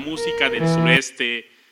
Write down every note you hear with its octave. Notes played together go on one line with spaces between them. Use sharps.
A#4
E3